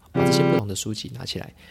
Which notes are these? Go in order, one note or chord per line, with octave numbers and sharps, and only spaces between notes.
C#3 F3 G3 C4 F4 G#4